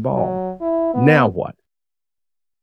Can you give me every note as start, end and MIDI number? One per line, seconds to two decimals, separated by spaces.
0.13 0.52 54
0.61 0.92 64
0.94 1.23 59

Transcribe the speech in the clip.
ball. Now what?